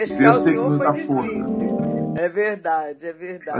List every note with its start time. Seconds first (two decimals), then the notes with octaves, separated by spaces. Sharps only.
0.10 D4 F#4
0.22 D4 F#4
0.35 G3
1.23 A3
1.35 A3 C4
1.47 G3 A#3
1.60 G3 A#3
1.79 D#3
1.98 D#3